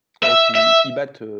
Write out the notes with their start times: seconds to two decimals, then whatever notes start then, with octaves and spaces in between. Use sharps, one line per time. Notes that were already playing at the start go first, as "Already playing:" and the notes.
0.23 E5
0.55 E5